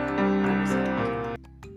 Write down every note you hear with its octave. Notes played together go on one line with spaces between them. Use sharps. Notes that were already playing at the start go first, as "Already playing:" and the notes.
Already playing: C2 C3 D4
G3
C2
C3
A#2